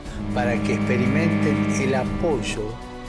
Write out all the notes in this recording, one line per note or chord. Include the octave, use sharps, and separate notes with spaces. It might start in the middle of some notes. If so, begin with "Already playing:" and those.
G#2 D#3 G3